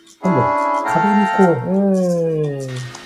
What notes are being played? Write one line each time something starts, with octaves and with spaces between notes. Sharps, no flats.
C#4 D4 E4 G#4
A3 A4 F5 G5 A#5 F6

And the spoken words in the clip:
今度壁にこう、うん。